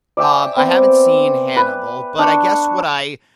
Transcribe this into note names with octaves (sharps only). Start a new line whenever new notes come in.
D5 E5 G5 G#5
B3 C4
B4
D4 C#6